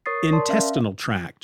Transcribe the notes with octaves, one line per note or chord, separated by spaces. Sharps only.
A#4 C#5 C#6 D#6 A6 C7
A#4 D5 A5 C6
C#4 E5 F5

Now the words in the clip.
intestinal tract.